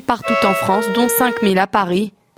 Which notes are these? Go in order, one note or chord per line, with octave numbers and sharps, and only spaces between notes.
C#5 E5
A#4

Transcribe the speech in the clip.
partout en France, dont 5 000 à Paris.